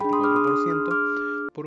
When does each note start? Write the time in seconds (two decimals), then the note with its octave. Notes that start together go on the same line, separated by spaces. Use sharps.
0.01 D4 G#4 G5 B5
0.13 C6 D#6
0.24 D6 F6
0.36 C6 D#6
0.47 C6 D#6
0.70 F6
0.91 D6 F6